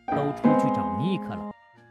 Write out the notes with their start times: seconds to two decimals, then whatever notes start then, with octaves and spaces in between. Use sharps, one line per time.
0.08 A#1 G5
0.44 G#3 B3 C4 C5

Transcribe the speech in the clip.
都出去找尼克了，